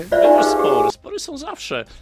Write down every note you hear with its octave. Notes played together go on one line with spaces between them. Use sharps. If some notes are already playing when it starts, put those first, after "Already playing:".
F4 B4 C5 D5 E5 F5
D#4 G4 G#5 A#5
D#4 G4 G#4 B4 C5 F5
G4 G#4
G#5